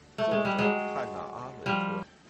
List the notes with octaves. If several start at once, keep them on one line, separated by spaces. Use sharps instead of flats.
A3
G#3
G3
F#3 G#3
F3 G3